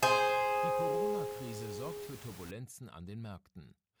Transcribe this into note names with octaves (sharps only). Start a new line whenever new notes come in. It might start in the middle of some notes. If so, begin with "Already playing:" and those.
G#4 C5